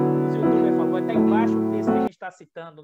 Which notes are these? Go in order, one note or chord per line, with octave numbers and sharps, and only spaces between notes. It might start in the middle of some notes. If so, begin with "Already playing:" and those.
Already playing: D3 F#3 B3 E4
F#3 B3 E4
A2 F#3 A3 E4
F#3 A3 C4 F#4